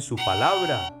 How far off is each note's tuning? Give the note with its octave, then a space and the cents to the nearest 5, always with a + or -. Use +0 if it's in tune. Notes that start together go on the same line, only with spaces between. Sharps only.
F#5 +45 A#5 +0